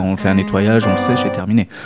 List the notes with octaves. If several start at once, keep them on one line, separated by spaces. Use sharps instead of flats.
G#3
G2 B3 C4 D#4 D5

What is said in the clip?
On fait un nettoyage, on le sèche et terminé.